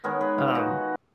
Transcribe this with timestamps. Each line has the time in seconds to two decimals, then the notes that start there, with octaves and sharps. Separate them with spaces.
0.04 D#3 G#3 B3 A#4 C#5
0.21 G#4 B4
0.38 F4
0.55 D#4 F#4